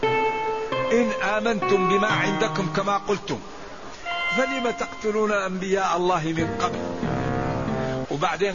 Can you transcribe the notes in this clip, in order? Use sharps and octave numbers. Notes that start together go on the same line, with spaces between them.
A4
C5
F#4
D#3
F5 C6
G2 A#3
F2
D1 C2 D#3 A#3
C3 A3